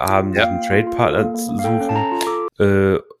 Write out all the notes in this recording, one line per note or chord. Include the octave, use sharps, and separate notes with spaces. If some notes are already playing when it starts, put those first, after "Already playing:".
F4
F4
G5
A#3 F5
A#3
F4
F4
A4
A#3
A#3
A#3
F5
A4 G5
C#4
A5
A4 A#5
F4
A4 D6